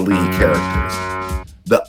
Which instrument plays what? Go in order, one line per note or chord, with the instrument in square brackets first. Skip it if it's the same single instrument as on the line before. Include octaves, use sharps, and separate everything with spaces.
[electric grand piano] F#2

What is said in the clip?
lead characters. The